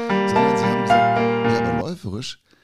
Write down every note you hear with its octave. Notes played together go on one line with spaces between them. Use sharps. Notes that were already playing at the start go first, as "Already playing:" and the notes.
Already playing: A#3
G3
A#3 A5
G3
A#2 F5
A#3
A#2